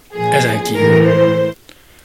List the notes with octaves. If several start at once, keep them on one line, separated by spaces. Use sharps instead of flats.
A#2 F3 G#4
A2 E3 A#4
C5